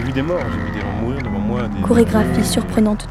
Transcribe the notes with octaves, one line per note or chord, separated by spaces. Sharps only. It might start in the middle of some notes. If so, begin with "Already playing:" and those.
Already playing: E2
C4
F2 A#3
E2
G#3
F2 G3
F3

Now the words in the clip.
vu des morts, j'ai vu des gens mourir devant moi. Des Chorégraphie surprenante